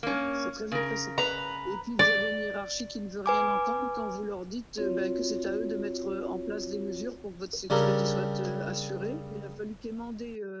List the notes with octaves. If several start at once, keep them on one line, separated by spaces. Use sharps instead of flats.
A#3 C#4
C#3 A#4
B4 A#5
D5
B4 G#5 D6
C4 F4 F#4 C#5
C#3 G3 D4 G4 A4 A#4